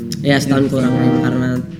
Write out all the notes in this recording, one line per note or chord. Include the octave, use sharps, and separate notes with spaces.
D3
D#3
C3
A2
A#2
A#2 D#3 A#3 D#4 G4
C3
A#2
A#2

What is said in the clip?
Ya setahun kurang kurang karena